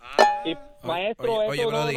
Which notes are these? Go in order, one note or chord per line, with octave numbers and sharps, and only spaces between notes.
D5 E5 G#5